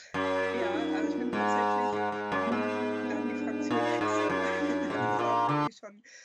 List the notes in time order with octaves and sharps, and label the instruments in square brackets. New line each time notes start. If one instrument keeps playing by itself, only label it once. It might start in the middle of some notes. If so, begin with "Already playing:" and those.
[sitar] F#2
[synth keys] F4
D#4
D#4
D4
B3
[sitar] G#2 [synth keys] G#3
[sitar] G#2
G#2
F#2
[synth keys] A#3
[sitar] G#2 [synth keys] B3
[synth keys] B3
B3
D4
D4
D#4
D4
[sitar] A#2 [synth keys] D#4
[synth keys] F4
[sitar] G#2 [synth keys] D#4
[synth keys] D#4
[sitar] F#2 [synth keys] D#4
[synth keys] D4
[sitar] G#2
A#2
D3